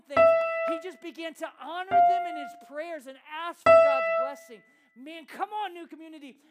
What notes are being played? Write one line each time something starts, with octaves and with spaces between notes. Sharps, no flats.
E5
F5
E5